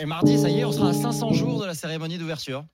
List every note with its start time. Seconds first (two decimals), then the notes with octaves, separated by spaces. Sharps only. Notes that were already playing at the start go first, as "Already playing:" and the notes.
0.22 D3 G#3 D4 G#4
0.77 D3 G#3 D4 G#4
1.30 C#3 E3 A3 E4